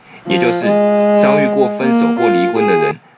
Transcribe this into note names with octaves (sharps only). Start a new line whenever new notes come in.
F3
G#3
A#3
F4
G#4